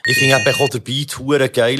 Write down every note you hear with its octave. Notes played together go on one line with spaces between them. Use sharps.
A#6
D#7
F7